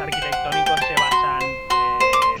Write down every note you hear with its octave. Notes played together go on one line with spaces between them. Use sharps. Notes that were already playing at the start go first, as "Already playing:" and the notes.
Already playing: G4
F#5
C5
F#5
G4 G5
G5
G5
C5 A5
B5
F#4 C6
C5
F#4 C6
C5
D6
C6